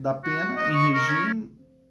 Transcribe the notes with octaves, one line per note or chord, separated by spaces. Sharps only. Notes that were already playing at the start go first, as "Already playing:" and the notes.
F#4
D#5
C#6
A#4
C#4